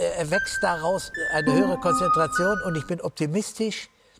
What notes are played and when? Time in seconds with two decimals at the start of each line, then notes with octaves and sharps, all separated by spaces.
0.34 G6
1.14 A6
1.47 C4
1.86 D#6
2.04 D#6
2.36 F#6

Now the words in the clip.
erwächst daraus eine höhere Konzentration und ich bin optimistisch,